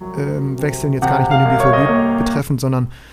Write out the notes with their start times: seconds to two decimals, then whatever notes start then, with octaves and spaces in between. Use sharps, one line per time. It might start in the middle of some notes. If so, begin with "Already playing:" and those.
Already playing: C2 F#3
0.15 F#3
0.59 C3
1.02 C3 F#5
1.31 F5
1.45 C2
1.60 C#5
1.73 D#5
1.86 A#3 C#5